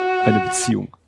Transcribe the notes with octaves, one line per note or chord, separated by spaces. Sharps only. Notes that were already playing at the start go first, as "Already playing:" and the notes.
Already playing: F#4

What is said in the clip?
eine Beziehung.